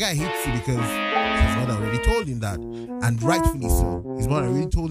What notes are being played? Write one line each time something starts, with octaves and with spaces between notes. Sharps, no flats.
A#2 F4 F#4 A4 D5
C#3 G#3 C4 D#4 C#5 D#5
A3 C4 E4 A4 G5
A#4
A#2
B3
E4
F2
C3
F#3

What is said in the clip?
guy hates you because his mother already told him that, and rightfully so. His mother already told